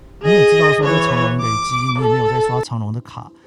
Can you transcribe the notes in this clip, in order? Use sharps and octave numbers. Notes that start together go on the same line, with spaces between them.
G#4 D#5
E3 C#5
D6
A4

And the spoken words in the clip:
你也知道说这长龙累积，你也没有在刷长龙的卡，